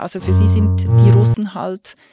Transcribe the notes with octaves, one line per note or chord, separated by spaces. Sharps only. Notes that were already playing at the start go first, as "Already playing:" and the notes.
F#2
A#2